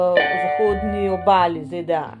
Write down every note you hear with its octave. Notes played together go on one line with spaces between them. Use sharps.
D5 F#5